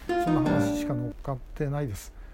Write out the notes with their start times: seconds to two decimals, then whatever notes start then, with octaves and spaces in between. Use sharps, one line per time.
0.09 F4
0.27 D#4
0.45 A2 G3 A#3 D4